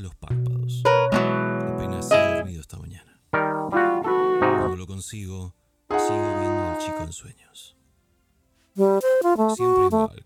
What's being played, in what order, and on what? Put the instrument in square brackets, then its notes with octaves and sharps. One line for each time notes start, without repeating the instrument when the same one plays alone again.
[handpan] B2
[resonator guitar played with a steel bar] A#4 B4 [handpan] C#5
[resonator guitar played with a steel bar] B2 E3 F#3 [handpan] G#3 B3
[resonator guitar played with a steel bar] E4 G#4 D#5
[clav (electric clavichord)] D#3 G3 A#4
[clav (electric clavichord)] G3 F#4 [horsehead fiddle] F4
[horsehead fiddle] F#4 [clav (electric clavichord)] A4 B4
[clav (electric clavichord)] G#2 C3 D#4
[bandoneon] D#4 [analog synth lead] F4 [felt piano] G#4 F#5
[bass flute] G3
C5
F4
A3
F#4
A3